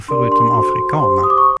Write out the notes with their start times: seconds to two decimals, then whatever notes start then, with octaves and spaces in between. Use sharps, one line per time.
0.08 D4 G4 A#4 D5 C6
0.32 C6
0.54 F#4 A4 C5
1.00 G4 C5 C6
1.23 D#6
1.30 D6
1.37 C#6